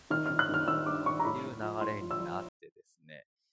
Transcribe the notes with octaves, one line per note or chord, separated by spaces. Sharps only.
D#3 F6
F6
D#3
F#6
D#3 F6
D#3 E6
G2 D6
D#3 C#6
A#5
A2 B5
A2
F3
A2 C6
F3
E6
F3